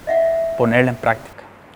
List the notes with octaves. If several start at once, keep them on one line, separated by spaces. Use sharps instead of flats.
D#5 E5 F#5